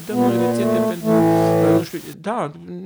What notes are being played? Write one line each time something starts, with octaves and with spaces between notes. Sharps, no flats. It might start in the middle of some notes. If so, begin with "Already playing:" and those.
A#2 B3
B3
A3
A2 E3 A3